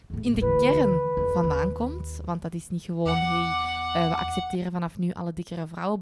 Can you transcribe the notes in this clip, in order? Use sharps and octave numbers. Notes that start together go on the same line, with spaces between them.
E2 A2
D2 E3 B4
F2
D#2
E2 F#5 D6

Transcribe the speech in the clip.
in de kern vandaan komt. Want dat is niet gewoon, hey, uh, we accepteren vanaf nu alle dikkere vrouwen.